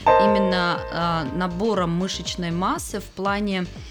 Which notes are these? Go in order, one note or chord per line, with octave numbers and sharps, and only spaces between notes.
A#4 C5 D#5 A5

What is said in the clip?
именно э, набором мышечной массы в плане